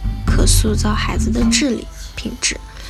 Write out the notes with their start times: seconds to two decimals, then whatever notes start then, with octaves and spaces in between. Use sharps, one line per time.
0.04 G#1
0.28 D#1 F#2
0.67 E1
1.16 D1
1.41 A#3